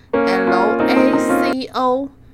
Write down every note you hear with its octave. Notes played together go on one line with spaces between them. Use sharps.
A#3 C#4
C#4 F4
C4 D#4
C4 D#4
C4 D#4
C#4 F4